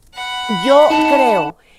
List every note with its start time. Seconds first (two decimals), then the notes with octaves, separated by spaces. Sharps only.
0.14 F#5 B5
0.90 D#4 A5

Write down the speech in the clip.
yo creo